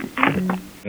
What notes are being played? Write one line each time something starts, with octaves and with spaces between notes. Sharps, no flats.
C4
C#4
D3
F#3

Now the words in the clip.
e